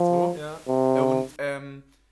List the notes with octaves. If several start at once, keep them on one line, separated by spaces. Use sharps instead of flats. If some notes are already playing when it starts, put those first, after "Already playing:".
Already playing: F3
C3